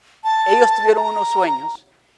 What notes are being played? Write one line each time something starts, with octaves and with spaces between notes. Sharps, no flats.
A5
A#5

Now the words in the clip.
ellos tuvieron unos sueños